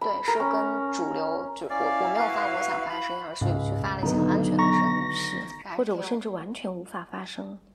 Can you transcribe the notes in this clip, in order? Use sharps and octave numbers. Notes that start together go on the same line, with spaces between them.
B5
A#4
C#4
C#4 E4 D5 F5
F#4 B4
B5
C#2 G#2
B1 D3 D#3 D#4 B4
A#5 C#6 A#6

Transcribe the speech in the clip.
对，是跟主流就我我没有发我想发的声音，而是去发了一些很安全的声音。是或者我甚至完全无法发声，